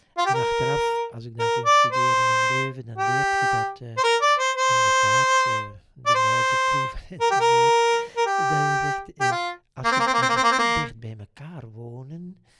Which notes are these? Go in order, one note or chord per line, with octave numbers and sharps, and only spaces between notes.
F4
G4
A#4
A#4
D5
C5
G4
C5
A#4
D5
C5
C5
D5
C5
A#4
G4
A#4
A#4
G4
G4
F4
A#3
C4
A#3
C4
A#3
C4
A#3
C4
A#3
C4
A#3